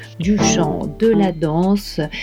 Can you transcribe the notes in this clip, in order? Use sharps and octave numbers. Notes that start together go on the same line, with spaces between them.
F#2 D3 A3 E4 G4
E3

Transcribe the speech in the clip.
du chant, de la danse.